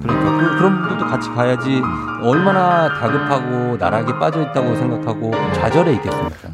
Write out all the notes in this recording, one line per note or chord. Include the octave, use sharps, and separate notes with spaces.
D#3 G3 C4 D#4 C6 D#6
A#5 D6
G6
D6 F6
D#6
D6 F6
A#2 G#3 D#4 D6 F6
C6 D#6
A#5 D6
D6 F6
A#2 G#3 D#4 D6 F6
D6
C6 D#6
D6 F6
D3 G#3 D4 D#6 G6
D6 F6
D#6 G6
D6 F6
D3 G#3 D4 D#6 G6
D#3 G#3 C4 D#4 D6 F6
C6 D#6
D5 F5
D#3 G#3 C4 D#4 C5 D#5
D3 G#3 D4 A#4 D5
G#4 C5
G4 A#4
G#4
D3 G#3 D4 A#4 D5